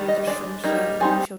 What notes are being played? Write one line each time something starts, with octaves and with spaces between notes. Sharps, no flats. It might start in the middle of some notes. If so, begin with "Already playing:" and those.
Already playing: D#3 G3 D4
D#5
G#3 D4 D5
G3 A#3 D#4
G3 C4 D#4 G#5